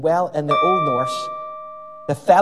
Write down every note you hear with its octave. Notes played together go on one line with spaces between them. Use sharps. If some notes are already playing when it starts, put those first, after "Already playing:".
D#5 D6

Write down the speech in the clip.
Well, in the Old Norse, the